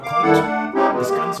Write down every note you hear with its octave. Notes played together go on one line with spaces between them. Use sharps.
A#3 F5 D6
F2 D#3 G3 E4 A4 F#5
A3 D4 F#5
G#3 C4 C#4 D#4 E4 G4
B2 E3 G#3 B3
G#3 A#3 G4